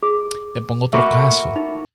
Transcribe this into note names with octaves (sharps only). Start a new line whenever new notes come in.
G#4
A3 A#3 F#4 E5 B5 C#6
D#4